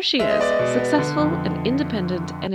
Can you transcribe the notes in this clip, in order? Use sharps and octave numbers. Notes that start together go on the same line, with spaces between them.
G#3 E5
D#5
B3 D5
D#5
B2
B3
D3
F2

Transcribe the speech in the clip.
she is, successful and independent, and